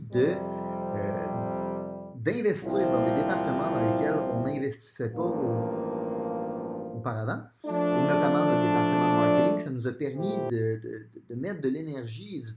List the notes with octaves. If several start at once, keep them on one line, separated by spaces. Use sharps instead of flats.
F2 C3 G3
C2 A#2 F3 C4 E4
A1 G2 F3 A#3
F3 A3 D4
A#2 A3 E4 G4 C5